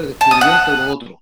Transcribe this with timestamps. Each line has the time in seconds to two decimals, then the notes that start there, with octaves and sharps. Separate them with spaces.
0.21 A5
0.31 D#6
0.41 F#5